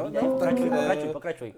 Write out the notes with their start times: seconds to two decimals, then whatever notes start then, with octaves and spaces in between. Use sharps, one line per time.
0.22 C4
0.51 B3
0.72 G#5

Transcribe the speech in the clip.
povídej, no, pokračuj, tak, pokračuj, eh, pokračuj.